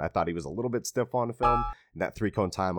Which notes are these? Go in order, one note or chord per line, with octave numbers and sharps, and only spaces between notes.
D#1 G#5 D6 E6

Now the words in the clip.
I thought he was a little bit stiff on film, and that three cone time